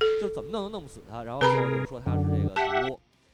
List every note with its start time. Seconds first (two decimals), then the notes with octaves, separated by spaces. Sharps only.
0.01 A4
1.41 C3 G#4 A#4 B4 A#5 B5
2.06 F#2 D3
2.56 G4 E5 F#5 A5